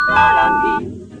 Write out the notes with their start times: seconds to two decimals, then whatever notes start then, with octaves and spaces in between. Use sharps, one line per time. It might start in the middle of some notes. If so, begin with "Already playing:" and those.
Already playing: D6 F#6
0.16 A5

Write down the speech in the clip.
solo un dì,